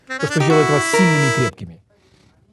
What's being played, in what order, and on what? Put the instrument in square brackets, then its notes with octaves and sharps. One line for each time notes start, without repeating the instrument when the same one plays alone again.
[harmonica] C4
C#4
D4
[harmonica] D#4 [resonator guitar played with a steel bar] G4
[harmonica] E4 [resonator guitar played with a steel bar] F#4
[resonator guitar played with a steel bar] A#4